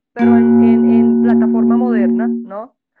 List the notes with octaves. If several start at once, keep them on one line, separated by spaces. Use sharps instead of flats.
A#3 F#4